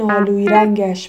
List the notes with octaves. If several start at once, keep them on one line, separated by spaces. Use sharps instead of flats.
G#3
F4
G#4